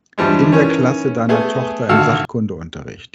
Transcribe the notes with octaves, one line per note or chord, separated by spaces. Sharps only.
E2 G2 F3 G3 G#3
D#3 E3 C#4 C#5
A3 B3 G#4
G#1 D2 F#4 A4 F5 E6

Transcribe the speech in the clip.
in der Klasse deiner Tochter im Sachkundeunterricht.